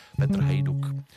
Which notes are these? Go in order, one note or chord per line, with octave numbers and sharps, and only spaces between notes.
C#3
G3
C#3